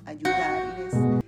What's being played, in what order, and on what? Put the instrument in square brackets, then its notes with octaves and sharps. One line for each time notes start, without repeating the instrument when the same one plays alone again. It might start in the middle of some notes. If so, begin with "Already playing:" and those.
[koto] F#4
[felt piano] B2 G#3